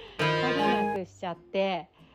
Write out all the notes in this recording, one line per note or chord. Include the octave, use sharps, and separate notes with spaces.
D#3 F3 E4
G#3 G#5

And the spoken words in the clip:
鍵なくしちゃって